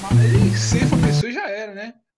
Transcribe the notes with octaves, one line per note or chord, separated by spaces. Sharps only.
A#2
G2
A2
E3
D3
E3
C3
D3